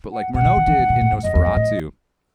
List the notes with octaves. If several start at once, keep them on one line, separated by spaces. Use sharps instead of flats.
F#5
B2 F#5
E3
D#3
D#3
E3
D#3
B2
A2
G#2
F#2 D#5
E2
F#2
A2